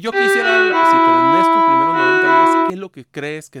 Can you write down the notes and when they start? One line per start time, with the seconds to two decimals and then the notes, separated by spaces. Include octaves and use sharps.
0.13 G4
0.43 F#4
0.73 E4
1.95 F#4
2.25 E4